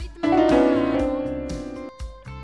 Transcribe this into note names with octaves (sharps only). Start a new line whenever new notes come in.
D4 E4
F#4
D#4 F4
B3 C#4
C4 D4